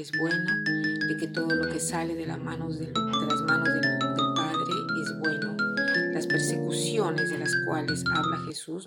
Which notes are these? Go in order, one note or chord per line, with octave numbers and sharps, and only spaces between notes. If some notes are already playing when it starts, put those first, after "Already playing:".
D#3 A6
D#3 G#6
G#3 G#6
D#3 A6
D#3 A6
D#3 G#6
D#3
B3 F#6
E2 G6
F#6
E2
E2
E2
C3
E2
D#3
C3
A3 E6
C#4 D6
A3 E6
C3 F6
C#4 G#6
C3 A6
C#4 E6
C#4 D#6
E3 D6
B3 D#6
E3 E6
G#3 F6
E3 F#6
E3 G6
G#3 F#6
B3 F6
C#4 G#6
G#6
F3 A6
A#3
D3 A6
A#3
F3
F3
F3
F3 G#6
C3
G#6
C3 G6
C3
F2 F#6
F2 F6
E6
C3 D#6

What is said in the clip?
es bueno, de que todo lo que sale de, las manos del, del Padre es bueno, las persecuciones de las cuales habla Jesús